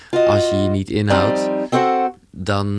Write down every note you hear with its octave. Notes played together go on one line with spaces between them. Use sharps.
F4 F#4 D#5
F3 G3 C4 D#4 D5
C4 F#4 A4 C5 F#5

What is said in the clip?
als je je niet inhoudt, dan...